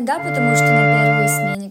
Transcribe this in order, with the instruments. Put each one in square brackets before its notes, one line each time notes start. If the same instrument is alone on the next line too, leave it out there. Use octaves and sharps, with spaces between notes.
[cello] D3 F5